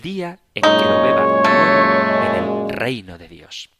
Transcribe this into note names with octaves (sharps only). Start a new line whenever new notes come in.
F#2 A#2 G#3 D#4 C#5
A3